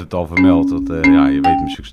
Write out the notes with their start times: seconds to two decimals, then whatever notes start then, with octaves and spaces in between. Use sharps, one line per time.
0.37 C#4
1.04 C#4
1.44 G5